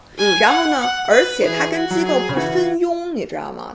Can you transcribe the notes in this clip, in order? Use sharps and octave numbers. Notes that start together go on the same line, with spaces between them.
G#5
F#5
F#5
B4
E3 G#4
F#4
F#3
G#4
C#3
E3 F#4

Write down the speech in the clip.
嗯，然后呢，而且他跟机构不分佣，你知道吗？